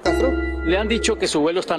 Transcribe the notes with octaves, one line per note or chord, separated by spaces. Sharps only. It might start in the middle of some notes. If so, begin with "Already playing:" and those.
C2 E4 F4 G#4 F6 B6